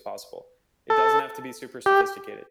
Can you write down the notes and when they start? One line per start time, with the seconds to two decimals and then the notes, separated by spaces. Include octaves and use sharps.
0.90 A4
1.86 G4